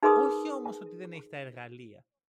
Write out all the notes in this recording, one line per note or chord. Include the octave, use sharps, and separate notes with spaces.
D#4 G#4 A#4 B4 C6 D#6